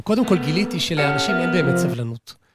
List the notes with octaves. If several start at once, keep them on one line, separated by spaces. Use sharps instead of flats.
A3 B3
C#4 G4 A4 F#5 F6
B3 A#4 E5
C3 F3